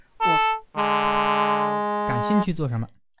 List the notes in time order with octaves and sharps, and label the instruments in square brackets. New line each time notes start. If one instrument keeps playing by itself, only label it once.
[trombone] A4
[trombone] D3 [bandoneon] G#3